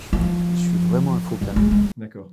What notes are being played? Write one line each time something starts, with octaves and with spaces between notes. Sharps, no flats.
F3
G3
G#3
G#3